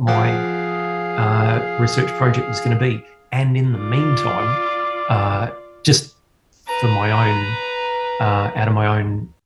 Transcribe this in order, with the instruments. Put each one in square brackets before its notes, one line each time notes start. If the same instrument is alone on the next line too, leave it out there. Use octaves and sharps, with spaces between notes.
[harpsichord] F3 F#5 D6 [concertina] G#4 F5
[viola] F4 D5
[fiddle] B4 A#5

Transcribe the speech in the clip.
my uh, research project was going to be. And in the meantime, uh, just for my own, uh, out of my own